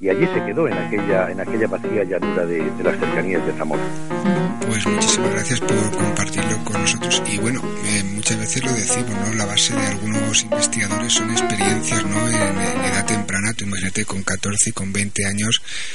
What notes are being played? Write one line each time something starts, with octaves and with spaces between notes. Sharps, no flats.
G3
F#3
A#2 F3
A#2 E3
E3
A#2 F3
A#2 G3
E3 G3
E3 G#3
A#2 G3
G3
A#2 E3
F3
D#3 F#3
D#3 F#3
A#2 F3
F3
F#3
A#2
G3
E3 G#3
A3
G#3
F#3
E3 G3
D#3 F#3
G3
F#3
F#3
D#3 F3
A#2 E3
A#2 E3
F3
E3 F#3
G3
E3
G#3
E3
E3
B2 A#3
B3
B2
A#3
E3
C#4
E3 C4
A#2 C#4
A#2 D4
A#2 D#4
E4
A#2
F#4
F4
G4
D#3 F#4
E4
D#3
D#4
D#4
E3 D4
A#3
B3
E3 C4
B3
A#3
A#3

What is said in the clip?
y allí se quedó en aquella, en aquella vacía llanura de, las cercanías de Zamora. Pues muchísimas gracias por compartirlo con nosotros y bueno, eh, muchas veces lo decimos, ¿no? La base de algunos investigadores son experiencias, ¿no? En, en edad temprana, tú imagínate con 14 y con 20 años